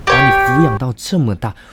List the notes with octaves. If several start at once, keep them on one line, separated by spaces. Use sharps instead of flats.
G4 C#5 G5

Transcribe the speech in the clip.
把你抚养到这么大，